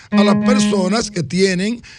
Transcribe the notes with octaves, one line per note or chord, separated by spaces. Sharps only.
G#3
G#3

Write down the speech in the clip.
a las personas que tienen